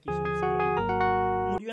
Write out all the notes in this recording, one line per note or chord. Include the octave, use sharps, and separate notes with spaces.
D#2 D3 F3 G#4 G#5
G#4 G#5
F#4 F#5
G#4 G#5
G#1 G#2 F#3 A#3 A#4 A#5
F#4 F#5
F#4 F#5